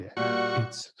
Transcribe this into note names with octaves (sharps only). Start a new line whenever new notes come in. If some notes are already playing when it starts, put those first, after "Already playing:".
A#2 G3 F#4 C#6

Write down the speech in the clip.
it, it's